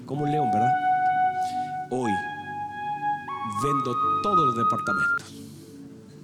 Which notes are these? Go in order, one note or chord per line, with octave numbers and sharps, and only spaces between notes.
F#5
G#5
G#5
G#5
G#5
C#6
D#6
F6